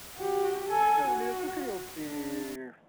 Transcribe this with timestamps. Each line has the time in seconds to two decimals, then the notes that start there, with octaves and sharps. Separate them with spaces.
0.18 F#4 G4
0.68 A4 G#5
1.08 F#4
2.06 D4